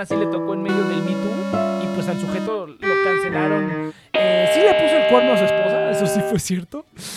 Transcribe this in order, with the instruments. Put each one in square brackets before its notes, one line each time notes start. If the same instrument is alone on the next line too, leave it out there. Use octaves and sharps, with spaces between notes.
[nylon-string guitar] E3 D5
[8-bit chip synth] G3 [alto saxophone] F#4
[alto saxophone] C#4
[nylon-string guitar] F4 E5
[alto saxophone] D#4
[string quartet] G4
D#3
[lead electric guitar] G4 D#5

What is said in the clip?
así le tocó en medio del Me Too y pues al sujeto lo cancelaron. Eh, sí le puso el cuerno a su esposa, eso sí fue cierto,